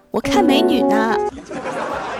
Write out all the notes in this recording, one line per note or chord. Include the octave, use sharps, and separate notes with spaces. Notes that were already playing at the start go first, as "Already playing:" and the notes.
C#4
B3
A3 F#4
C#4
G#4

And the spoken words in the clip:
我看美女呢。